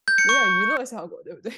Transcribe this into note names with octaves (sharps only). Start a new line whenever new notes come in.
G6
C#7
C#6